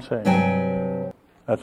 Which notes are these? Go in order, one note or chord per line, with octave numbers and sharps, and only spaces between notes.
G2 C3 F#3 G5 G#5